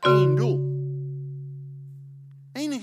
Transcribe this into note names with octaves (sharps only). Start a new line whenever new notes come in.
C#3 F#4 D5 C6